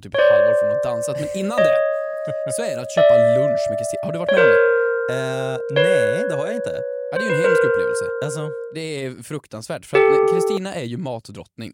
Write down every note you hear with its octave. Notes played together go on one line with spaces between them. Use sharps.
C#5
C5 D5
C#5 D#5
D5 E5
C#5
A#4 C5
B4 C#5
C5
B4
A#4 C5
G4 A4